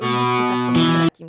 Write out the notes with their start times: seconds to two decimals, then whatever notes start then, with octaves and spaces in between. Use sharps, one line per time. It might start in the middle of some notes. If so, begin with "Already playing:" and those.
Already playing: B2
0.76 E3